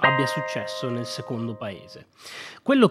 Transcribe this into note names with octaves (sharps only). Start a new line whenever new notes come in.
C5 D#5 A#5 C6